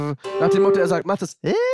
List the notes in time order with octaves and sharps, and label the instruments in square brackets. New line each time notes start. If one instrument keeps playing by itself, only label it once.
[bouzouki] G3 A3 C4 G4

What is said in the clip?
nach dem Motto, er sagt, macht das äh,